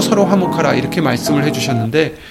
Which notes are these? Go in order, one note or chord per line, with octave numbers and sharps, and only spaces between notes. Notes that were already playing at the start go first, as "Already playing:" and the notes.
Already playing: D#2 C#3 F3 A#3
G2 E3 G#3 B3 A#5
A#1 A#2 G3 E5
F5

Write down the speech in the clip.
서로 화목하라 이렇게 말씀을 해주셨는데